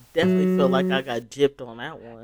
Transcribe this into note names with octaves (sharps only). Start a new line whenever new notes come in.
F#3